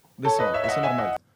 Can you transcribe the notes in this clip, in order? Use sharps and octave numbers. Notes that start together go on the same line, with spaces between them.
A4 C#5
B4 D#5
C#5 E5
E5
D#5 F#5
E5 G#5
D#5 F#5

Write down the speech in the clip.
descendent. Et c'est normal.